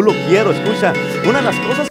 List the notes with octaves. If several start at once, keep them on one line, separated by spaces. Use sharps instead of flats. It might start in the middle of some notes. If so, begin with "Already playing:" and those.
Already playing: F#3 B3 D#4
C#3 A4
A4
F#3 B3 D#4
B4
C#3 A4
A4
B4
F#3 B3 D#4
C#5
B4
C#5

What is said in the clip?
lo quiero. Escucha, una de las cosas